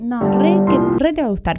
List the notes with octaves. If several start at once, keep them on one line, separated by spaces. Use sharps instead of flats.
G1 G2 D3 G3
C2 A#2 F3 C6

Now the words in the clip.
No, re, que, re te va a gustar.